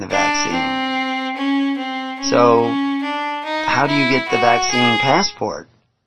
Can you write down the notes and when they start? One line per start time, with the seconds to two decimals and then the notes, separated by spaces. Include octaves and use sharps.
0.10 D4
0.53 C4
1.36 C#4
1.77 C4
2.19 C#4
2.61 C#4
3.03 D4
3.45 D#4
3.87 E4
4.28 F#4
4.70 G#4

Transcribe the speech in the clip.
the vaccine. So, how do you get the vaccine passport?